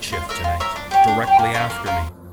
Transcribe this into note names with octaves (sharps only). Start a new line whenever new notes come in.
F4
A#4 C#5 E5
F4
A#4 C#5 E5
D4
G4 C#5
D4
G4 C#5
A#3
C#4 F4 A#4
A#3
C#4 F4 A#4